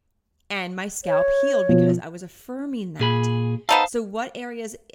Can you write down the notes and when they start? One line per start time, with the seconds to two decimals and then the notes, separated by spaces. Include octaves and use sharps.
1.04 C#5
1.69 B2 F3
3.00 A#2 G#4 B5
3.69 B3 D#4 A4 C5 F5